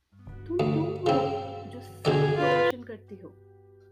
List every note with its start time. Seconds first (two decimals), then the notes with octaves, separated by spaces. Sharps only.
0.60 D2
1.06 C#3 C4
2.05 B2 D3 G#4 D5
2.37 F4 B4